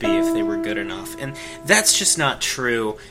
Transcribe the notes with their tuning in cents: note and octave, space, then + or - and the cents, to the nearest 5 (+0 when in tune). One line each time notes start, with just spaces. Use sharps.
E4 +5